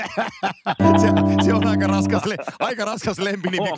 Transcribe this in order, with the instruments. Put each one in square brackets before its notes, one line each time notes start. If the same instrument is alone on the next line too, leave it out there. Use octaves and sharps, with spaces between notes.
[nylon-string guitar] G2 E4